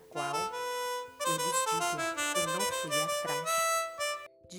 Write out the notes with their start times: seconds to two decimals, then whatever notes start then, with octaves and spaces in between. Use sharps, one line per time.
0.15 F4
0.33 A4
0.52 B4
1.20 D5
1.24 C5
1.38 B4
1.52 C5
1.66 A4
1.80 F4
1.98 E4
2.17 D4
2.34 D5
2.47 C5
2.59 B4
2.71 C5
2.90 D5
3.08 D5
3.26 B4
3.45 E5
3.99 D5